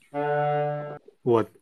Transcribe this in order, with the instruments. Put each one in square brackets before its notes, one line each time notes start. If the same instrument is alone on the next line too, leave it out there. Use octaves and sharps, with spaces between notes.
[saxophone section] D3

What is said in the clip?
我